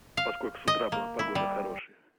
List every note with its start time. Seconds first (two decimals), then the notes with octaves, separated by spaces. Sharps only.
0.17 F5
0.68 D#5
0.92 A#3
1.19 E4
1.35 G3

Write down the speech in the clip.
поскольку с утра была погода хорошая.